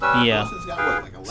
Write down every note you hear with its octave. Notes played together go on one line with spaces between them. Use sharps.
G3 C#4 B4 E6
D#6
G#4 B4 F5 G5